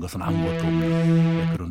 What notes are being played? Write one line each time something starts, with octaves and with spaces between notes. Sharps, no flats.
E3